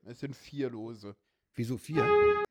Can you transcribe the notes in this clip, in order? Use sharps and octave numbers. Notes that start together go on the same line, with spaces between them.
G#4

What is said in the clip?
Es sind vier Lose. Wieso vier?